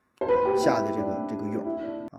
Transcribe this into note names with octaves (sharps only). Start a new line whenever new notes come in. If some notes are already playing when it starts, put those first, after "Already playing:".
C5
B4
G4
E4
D4
E4
D4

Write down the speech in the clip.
哎下的这个这个蛹。